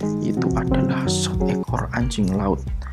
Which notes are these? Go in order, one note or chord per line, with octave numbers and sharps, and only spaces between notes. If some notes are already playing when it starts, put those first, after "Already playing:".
D#3 G#3 D#4
C3 F3 C4 F#4
C#3 F#3 C4
F#2 D#3 F#3
F#3 C#4 G#4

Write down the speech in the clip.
itu adalah seekor anjing laut